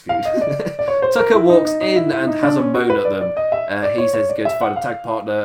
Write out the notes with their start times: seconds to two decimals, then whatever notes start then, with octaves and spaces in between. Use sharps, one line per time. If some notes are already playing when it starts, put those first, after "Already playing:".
0.09 F5
0.25 D#5
0.41 D5
0.79 D5
0.88 C#5
1.02 C5
1.18 A#4
1.34 E4
1.49 D#4
1.65 D#4
1.81 D#4
1.96 E4
2.12 E4
2.27 D#4
2.43 D4
2.58 C#4
2.74 F#4
2.90 B4
3.05 D5
3.21 D5
3.37 D#5
3.52 E5
3.83 D5
3.98 C#5
4.14 C#5
4.29 D5
4.45 E5
4.61 F#5
4.76 F5